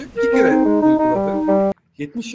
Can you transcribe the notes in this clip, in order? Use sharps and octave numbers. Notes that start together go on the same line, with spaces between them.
A#4
C4
D#4
G#3
D#4
D#4
G3
D#4
G3